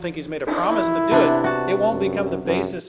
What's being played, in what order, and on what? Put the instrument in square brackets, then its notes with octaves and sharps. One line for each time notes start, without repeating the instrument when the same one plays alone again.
[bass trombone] E4
[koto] C3 B3 D4
F#4 A5
[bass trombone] F#2
F#2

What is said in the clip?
think He's made a promise to do it, it won't become the basis